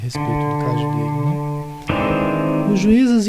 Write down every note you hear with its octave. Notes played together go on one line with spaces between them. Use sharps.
D3
D#3 E3 G#3 C4 D4